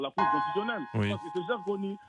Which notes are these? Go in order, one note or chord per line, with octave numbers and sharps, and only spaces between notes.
G#5 A#5 C6 F#6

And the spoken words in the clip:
la Cour constitutionnelle. Oui. Parce que c'est déjà connu,